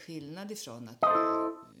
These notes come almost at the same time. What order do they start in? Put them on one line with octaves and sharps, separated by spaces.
D#5 C5 A4 E4